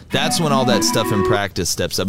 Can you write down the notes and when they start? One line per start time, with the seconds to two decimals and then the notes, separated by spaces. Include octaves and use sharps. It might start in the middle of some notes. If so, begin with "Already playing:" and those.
0.11 G3
0.21 B3
0.42 A3
0.56 B3
0.71 E4
0.87 E4
1.01 F#4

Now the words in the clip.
That's when all that stuff in practice steps up.